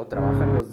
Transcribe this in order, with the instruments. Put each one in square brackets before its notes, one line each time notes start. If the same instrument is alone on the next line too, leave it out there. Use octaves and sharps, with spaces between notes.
[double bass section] A#1 G#2 C#3